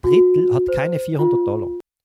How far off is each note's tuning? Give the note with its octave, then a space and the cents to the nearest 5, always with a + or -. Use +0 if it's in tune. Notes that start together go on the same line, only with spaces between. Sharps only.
F#4 -35
C5 -20
F4 +5